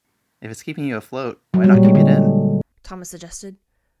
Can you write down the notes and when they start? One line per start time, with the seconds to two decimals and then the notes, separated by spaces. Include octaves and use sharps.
1.54 F#3
1.64 G3
1.74 A#2
1.85 G#3
1.95 D3